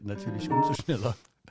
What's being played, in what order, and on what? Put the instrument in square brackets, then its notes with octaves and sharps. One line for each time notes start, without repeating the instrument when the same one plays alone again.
[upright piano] G3
F3
D#3
[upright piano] D3 [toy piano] D4 G#4 D#5 A#5